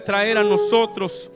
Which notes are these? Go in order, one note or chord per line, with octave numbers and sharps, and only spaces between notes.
G#4